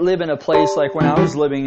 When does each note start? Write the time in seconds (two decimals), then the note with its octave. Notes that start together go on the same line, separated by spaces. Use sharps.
0.53 G4 D5 A5 C6
1.00 C3 E3
1.16 E3 G3